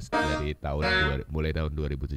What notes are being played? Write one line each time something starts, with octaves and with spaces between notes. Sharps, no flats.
A#3 D#4
F#3 A#3